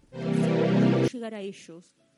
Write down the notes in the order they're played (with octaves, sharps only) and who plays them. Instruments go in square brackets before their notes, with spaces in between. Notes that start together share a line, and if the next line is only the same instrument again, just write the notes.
[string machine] C3 E3 G3 A#3 C5